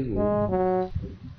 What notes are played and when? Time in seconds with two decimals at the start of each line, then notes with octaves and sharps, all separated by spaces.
0.17 G#3
0.49 F#3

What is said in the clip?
iku.